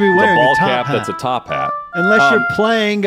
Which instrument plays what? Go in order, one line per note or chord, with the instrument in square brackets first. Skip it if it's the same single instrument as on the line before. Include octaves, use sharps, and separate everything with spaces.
[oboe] A5
E4
D5
F5